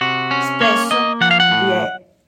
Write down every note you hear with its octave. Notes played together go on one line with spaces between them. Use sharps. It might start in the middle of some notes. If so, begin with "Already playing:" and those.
C3 F#4
C#4
A#3 C#5
A#3 D#5
F3 F#5
F5
F#5
A2